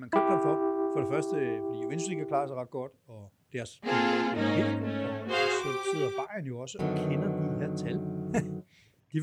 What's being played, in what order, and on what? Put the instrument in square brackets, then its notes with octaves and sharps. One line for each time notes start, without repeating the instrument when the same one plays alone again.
[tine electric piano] E4 G4
[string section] A#3 C4 F4 G#4 A4
G#2 A#3 C#4 D#4
A3 C#4
F#4 G#4 C5 F5
G4 D6
[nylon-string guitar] F#2 D3 D#3 F#3 B3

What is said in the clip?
man købte ham for. For det første, fordi Juventus ikke klarer sig ret godt, og det er smittet af på et delikt, og så sidder Bayern jo også og kender de her tal. de